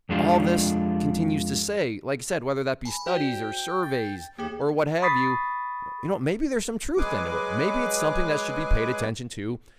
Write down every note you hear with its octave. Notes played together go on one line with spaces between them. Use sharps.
F2 G#3 D4 F4 G4
G#5 A5 B5
F#4 C5 D5 G5
A6
D#2 A#3 G4 G#4
B5 C#6 D#6 A6 B6 C7
F#3 G#3 G#4 B4 G#5 D6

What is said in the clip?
all this continues to say, like I said, whether that be studies or surveys or what have you, you know, maybe there's some truth into it. Maybe it's something that should be paid attention to.